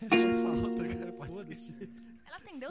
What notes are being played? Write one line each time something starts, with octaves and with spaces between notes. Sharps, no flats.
A#3 F4 F#4